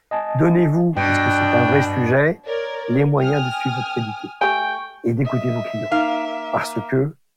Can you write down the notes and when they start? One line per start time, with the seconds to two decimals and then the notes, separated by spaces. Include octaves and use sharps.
0.11 D#5 G#5 A5
0.97 G2 B2 D4 G5
2.46 A#4 C#5 D5
3.18 G5 G#5 D#6 F6
4.41 A3 G4 G5 G#5 C#6
5.25 D#5 E5
5.92 A#3 D#4 F5
6.27 A#3